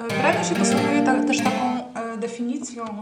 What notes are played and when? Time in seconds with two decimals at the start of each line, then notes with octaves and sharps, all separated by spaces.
0.10 D#3 G3
0.33 F3 A3
0.55 G3 A#3
0.71 C4
0.77 A#3 D4
1.38 A#3
1.45 A3 C4